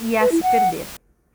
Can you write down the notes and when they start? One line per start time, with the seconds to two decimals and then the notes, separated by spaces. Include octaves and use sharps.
0.20 B4
0.32 E4
0.43 F#5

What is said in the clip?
e a se perder.